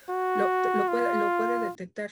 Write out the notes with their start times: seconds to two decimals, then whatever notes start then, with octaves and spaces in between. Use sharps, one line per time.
0.10 F#4
0.88 F4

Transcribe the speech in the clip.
lo, lo, puede, lo puede detectar